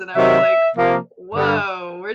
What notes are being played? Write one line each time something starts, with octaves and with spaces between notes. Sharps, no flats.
C3 D#3 F#3 E5
C3 F3 A#3
G2 D3 G3